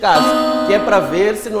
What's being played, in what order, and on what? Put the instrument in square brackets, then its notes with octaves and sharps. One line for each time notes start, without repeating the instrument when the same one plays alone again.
[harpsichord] B3 C4 D#4 B4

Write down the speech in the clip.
caso, que é para ver se não